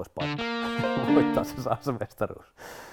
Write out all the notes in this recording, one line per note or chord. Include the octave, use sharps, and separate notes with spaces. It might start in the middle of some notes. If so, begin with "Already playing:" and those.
D3
A#3
C5
D3 D4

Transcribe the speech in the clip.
olisi paikka voittaa se saa se mestaruus.